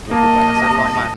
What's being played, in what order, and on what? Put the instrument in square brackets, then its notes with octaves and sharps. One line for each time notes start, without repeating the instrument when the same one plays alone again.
[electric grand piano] A#3 [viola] D#5 [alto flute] A5